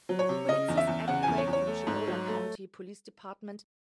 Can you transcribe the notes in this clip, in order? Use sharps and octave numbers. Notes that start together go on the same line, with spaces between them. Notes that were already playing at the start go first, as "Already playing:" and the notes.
F#3
C#5
C3
C#3 D#5
E2
E5
E2
C#3 F#5
G#5
E2
C#5
E2
C#5
A3
G#2
F#3
A3